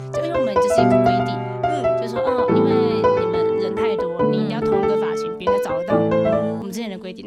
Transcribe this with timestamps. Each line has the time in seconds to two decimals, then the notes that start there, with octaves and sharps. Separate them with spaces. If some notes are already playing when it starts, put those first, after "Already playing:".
Already playing: C3 G3
0.14 D5
0.34 C5
0.56 B4
0.70 E5
0.77 B2 G3 B3 F5
0.91 E5
1.06 F5
1.20 F5
1.63 F5
1.84 E5
2.16 C5
2.27 B4
2.38 B4
2.48 A2 E3 G3 B3 A4
2.70 A4
2.91 A4
3.04 B4
3.17 A4
3.34 A4
3.77 A4
3.98 B4
4.19 D3 A3 B4
4.62 A4
4.72 G4
4.83 A4
5.47 B4
5.69 C5
5.90 A2 E3 A3 D5
6.11 C5
6.25 E5
6.32 D5